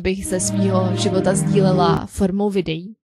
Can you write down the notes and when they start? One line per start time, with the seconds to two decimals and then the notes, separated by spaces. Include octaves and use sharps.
0.18 A2 G3 D#4
0.59 F4
1.00 F2 D#3 G3
1.42 G4